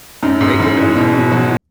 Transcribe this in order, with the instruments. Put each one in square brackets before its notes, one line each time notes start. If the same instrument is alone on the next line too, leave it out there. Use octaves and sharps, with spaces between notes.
[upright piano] F#2 [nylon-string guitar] D#4
[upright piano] G#2
[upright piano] F#2 [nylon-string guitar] E3
[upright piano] G#2
[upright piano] B2 [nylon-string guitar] D#5
[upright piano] B2
[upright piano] F#3 [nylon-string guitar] F#4